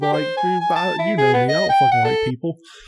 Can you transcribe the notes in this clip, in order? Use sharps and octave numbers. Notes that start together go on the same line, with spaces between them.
G4
C5
G#5
G#5
A5
E4
G#4
B3
D#5
G5
F#5
A4